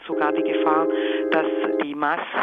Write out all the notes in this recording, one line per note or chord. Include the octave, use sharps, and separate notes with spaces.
D#4 E4 G4 G#4 C5